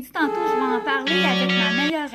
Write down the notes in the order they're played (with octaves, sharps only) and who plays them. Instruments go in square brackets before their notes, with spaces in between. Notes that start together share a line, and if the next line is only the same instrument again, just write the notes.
[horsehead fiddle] G#4 A4
[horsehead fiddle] F#3 D5 [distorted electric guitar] C#4
[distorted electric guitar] C#4